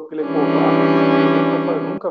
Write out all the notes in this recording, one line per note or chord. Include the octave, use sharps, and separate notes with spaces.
E3 G3 C#4 D4